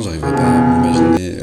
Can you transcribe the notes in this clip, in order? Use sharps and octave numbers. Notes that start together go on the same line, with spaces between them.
C#3
B2
C#3
E3